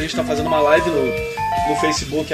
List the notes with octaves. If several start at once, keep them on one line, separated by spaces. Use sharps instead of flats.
B3
F5
B5
C#5
D#5
A#4
D7
A5
F5
G5
C6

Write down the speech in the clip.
a gente tá fazendo uma live no, no Facebook